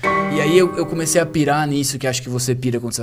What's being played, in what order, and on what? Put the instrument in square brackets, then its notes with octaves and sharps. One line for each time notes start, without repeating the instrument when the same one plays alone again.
[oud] D#3 G3 [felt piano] C#6 B6 C#7